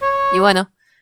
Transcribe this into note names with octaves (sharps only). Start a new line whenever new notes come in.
C#5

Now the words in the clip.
Y bueno,